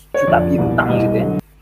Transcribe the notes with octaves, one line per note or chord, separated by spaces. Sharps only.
C#5
F2 D3 F3 D5
C2 B2 G3
C2 B2 G3 D#5
D3 F#3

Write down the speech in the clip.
juta bintang gitu ya.